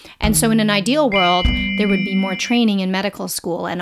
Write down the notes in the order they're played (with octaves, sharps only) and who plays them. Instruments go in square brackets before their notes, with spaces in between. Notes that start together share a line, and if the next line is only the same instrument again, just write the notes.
[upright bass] D#3
[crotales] C7 D7 F#7
[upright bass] G3 B3
[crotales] D7